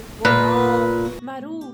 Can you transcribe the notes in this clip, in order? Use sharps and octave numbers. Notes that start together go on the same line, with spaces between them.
A#2 B4